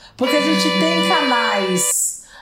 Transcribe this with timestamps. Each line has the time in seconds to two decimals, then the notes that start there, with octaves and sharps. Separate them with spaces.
0.24 B4 D5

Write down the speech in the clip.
Porque a gente uhum. tem canais